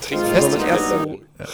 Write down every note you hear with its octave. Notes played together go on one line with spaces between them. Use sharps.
G#3 A#3 C4 D#4 F4
G2 F#3 A#3 B3 D#4